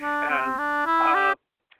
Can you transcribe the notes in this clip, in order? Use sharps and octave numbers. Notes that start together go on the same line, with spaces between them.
D4
C4
D4
E4
G4